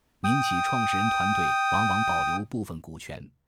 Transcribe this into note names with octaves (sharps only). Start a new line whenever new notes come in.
G5 D#6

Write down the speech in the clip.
民企创始人团队往往保留部分股权，